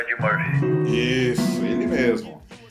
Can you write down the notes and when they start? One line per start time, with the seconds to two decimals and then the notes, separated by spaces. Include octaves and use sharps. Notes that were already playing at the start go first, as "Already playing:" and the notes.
0.19 A#2 E3 B5
0.44 D#2 C#3
0.62 D#2 D#4 F#4 C5
1.38 F#3 A#3 B3 E4 F4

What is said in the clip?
Ed Murphy. Isso, ele mesmo.